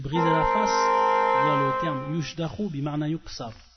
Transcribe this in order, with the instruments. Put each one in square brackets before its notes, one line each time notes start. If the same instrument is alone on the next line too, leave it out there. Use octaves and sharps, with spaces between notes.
[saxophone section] G#3 C4 [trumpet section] A#4 A5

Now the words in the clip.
briser la face, c'est-à-dire le terme yushdahu bimarna yuksar.